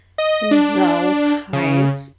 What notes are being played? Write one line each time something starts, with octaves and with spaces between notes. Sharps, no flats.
D#5
D4
C#3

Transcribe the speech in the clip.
sau heiß.